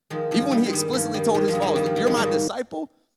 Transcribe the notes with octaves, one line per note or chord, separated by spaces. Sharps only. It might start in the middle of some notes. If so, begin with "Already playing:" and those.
D#3 F3 G#3
G2 F3
G2 G3
G#3
D#3 G3
G2 F3
D#3 G3
D#3 G3
F3 G#3
G2
G3 A#3
D#3 G3
F3
D#3 G3
F3 G#3
G#2 G3 A#3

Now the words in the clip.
Even when he explicitly told his followers, look, you're my disciple.